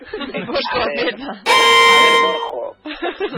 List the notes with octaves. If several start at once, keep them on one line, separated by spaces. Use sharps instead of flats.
A#4 C6